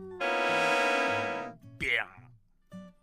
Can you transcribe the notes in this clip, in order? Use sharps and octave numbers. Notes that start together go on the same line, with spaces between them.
A#3 B3 C#4 D#4 E4